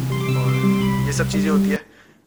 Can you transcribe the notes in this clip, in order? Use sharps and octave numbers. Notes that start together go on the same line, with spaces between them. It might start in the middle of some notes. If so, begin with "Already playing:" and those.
Already playing: C3 E3
G3 C6
D6
C3 E6
C3 C6
D6
G3
C6
C2 B5
C2
C2
G3
G3